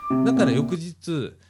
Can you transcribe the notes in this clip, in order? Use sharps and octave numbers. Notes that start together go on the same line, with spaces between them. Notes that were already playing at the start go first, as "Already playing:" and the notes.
Already playing: D6
C3
A#2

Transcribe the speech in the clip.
だから翌日、